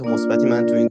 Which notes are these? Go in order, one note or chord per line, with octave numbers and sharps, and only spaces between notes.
A#3 D4 F4 A#4 D5
A#4 D5